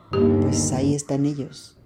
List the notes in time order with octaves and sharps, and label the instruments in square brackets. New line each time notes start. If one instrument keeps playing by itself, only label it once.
[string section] G1 D#2 [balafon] G4